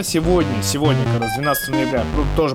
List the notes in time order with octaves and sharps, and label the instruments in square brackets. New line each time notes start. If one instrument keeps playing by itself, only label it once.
[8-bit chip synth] G#1
G2
C3
A#2
G5
G#6
D#4
D#2
G1